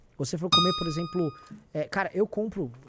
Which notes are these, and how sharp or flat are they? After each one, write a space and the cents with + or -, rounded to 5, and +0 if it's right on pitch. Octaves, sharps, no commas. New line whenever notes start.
D#6 -10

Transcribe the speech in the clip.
você for comer, por exemplo, é, cara, eu compro